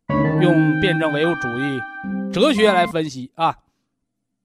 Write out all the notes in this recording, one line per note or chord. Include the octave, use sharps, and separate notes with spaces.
D2 A#3 C#4 D#4 C#5 B5
D#3 A5
A#3 C4 D#4 G5
D6
G3 C4
A3 F5 C6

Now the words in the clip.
用辩证唯物主义哲学来分析啊，